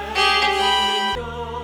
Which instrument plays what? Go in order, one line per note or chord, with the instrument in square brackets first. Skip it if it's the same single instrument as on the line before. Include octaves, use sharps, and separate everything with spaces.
[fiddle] G4 G#4
G5 B5